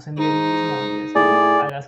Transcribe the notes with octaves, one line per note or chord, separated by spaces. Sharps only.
G#2 D#4
A2 G#4 D5